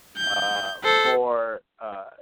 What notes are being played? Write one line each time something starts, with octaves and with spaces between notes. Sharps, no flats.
G6
A4 C5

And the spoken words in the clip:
uh, for uh,